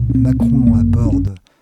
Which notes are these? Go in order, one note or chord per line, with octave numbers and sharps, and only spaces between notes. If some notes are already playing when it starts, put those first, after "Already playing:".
Already playing: C2 A#2
C#4
C4
A#3
G#1 F#2 D3 A#3
D4
C#4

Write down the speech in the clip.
Macron aborde